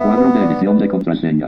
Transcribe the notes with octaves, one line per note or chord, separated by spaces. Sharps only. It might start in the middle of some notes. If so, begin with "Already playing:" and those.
Already playing: B3 E5
B4
D5
B4